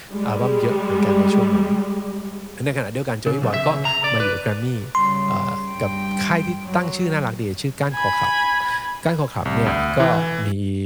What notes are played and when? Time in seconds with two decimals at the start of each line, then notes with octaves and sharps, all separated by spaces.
0.12 G3 G#3
3.27 C#3
3.42 B1
3.54 E5
3.70 C#3
3.85 A#5
4.04 D5
4.20 B4
4.95 C#3 G3 C6
5.71 G2 G5
6.63 F#3
7.93 G#5 B5
9.45 C2
9.66 D2
10.00 E3